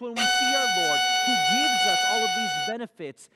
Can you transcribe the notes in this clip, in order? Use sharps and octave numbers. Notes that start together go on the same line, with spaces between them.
F#5 F#6